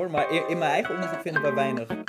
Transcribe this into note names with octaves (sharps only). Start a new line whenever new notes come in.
G4 C5 D#5 C#6
E4 C#5 E5 F#5
A3 G4 G#4 C6 G6
F#3 A3 C4 D#4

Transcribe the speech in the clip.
hoor. Maar in, in mijn eigen onderzoek vinden wij weinig,